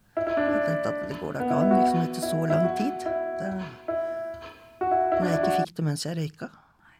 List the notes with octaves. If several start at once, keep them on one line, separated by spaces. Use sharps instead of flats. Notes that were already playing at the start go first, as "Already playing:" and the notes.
E4
E4
D4
D4
B3
E4
E4
F#4
E4
E4
F#4
E4
E4
F#4
E4
E4
D4
E4
F#4